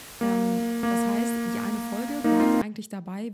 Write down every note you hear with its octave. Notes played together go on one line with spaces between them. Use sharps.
A#3
A#3
A#3 D#4
C4 F4